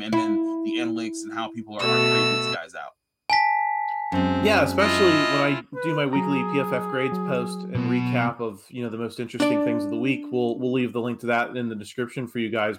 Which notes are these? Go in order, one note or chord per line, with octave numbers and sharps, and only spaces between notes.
E4
B2 A3 F#4 E6
G#5 A5 B6
F#2 G#3 C4
E4 F4 D#5
B4
F#3 G#4 A#5
F#3
B2 B3
D4 D5